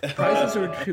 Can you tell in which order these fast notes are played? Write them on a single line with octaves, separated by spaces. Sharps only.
D5 C#4 G#4 E5